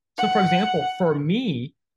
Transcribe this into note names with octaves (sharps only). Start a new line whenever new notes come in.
F#5